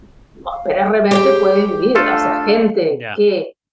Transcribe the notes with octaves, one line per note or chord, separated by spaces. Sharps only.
F5
G3 G4 G#4 C5 G5
A3 D4 F4 A4 F5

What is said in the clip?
Pérez Reverte puede vivir. O sea, gente que